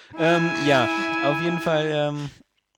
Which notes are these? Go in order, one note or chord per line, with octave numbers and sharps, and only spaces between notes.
E4 G#5